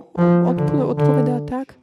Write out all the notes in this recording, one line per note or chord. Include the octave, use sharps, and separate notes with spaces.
F3
D3
D3